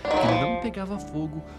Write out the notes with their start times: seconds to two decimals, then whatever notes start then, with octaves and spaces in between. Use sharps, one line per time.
0.05 D4
0.11 D#3
0.17 F#3
0.23 E3
0.28 F3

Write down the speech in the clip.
que não pegava fogo,